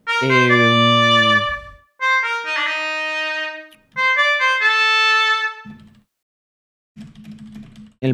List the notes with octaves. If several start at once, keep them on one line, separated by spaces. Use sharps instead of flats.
A#4
C5
D5
C5
A#4
D#4
D4
D#4
C5
D5
C5
A4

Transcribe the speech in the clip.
Eh... el